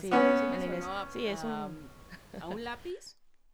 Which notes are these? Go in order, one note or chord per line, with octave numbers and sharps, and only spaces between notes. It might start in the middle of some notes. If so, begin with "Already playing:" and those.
B3 C#4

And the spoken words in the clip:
Sí, sí, sí. me sonó a, sí, es un... a un lápiz,